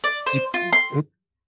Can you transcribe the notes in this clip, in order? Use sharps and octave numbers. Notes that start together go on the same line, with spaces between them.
D5
C5
F4
C6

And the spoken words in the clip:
じ、え、